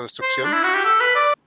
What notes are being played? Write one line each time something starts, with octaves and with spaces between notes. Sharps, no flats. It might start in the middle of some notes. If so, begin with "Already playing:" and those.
C5
D4
E4
F#4
G4
A4
B4
D5